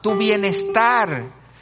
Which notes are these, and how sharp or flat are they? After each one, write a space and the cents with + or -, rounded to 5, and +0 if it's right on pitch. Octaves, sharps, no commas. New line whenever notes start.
G4 +10
G4 -25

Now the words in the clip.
tu bienestar,